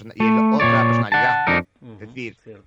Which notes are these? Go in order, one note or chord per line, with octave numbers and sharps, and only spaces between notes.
A3
A#2 F3 C#5 D5
F#5 A5
F2 D4 D#4 A#4